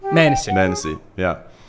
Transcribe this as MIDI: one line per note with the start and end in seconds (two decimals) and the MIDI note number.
0.01 0.19 67
0.25 0.38 79
0.47 0.65 78
0.65 0.78 68
0.81 0.92 85